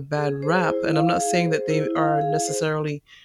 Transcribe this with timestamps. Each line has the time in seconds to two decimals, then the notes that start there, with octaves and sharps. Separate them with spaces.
0.16 G#4
0.42 C5
0.68 E4
0.93 F5
1.19 G#4
1.45 C5
1.71 E4
1.96 F5
2.21 G#4
2.47 C5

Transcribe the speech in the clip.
bad rap and i'm not saying that they are necessarily